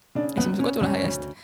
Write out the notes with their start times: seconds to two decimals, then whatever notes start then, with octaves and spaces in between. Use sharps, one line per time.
0.15 C#3 D4
0.37 C#2 B3
0.59 C#3 C#4
0.81 C#2 C#4
1.03 D2